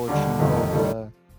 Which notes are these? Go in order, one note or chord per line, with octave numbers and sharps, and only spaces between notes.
D#2 D3 G3 D4
G1 F2 C3 D#3 A3
D#3 G3 D4 A4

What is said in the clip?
очень много